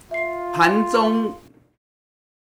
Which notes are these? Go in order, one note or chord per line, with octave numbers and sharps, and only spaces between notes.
F4 E5 C7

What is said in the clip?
盘中